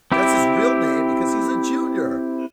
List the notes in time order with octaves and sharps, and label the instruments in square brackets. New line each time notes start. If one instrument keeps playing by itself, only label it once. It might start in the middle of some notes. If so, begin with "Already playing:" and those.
[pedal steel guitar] C4 E4 G4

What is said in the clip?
That's his real name because he's a junior.